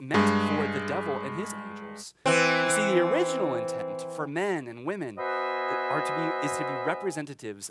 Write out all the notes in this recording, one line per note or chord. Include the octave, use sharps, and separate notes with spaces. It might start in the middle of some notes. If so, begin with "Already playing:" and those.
G2 G#3
E3 C4
B3 F#4 C5 D#5 E5 G#5